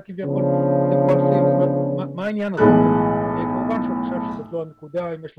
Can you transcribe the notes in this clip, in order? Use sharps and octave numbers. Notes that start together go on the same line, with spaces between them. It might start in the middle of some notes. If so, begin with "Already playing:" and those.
C#3 F3 B3 C#4 D4
B1 A2 E3 G#3 A4 F#6